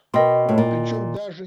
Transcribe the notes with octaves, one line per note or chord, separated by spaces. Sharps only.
B2 A#4 D#5 G5 C6
A2
A#2